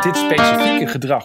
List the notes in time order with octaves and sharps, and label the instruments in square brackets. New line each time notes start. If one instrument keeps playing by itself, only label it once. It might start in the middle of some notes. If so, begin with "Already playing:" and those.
Already playing: [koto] G3
[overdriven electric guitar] D4
[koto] A#3 [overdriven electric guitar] D#4
[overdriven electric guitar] D4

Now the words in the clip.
dit specifieke gedrag